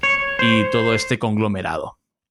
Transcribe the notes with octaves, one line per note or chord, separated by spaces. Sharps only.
C#5
C5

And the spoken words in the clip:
y todo este conglomerado.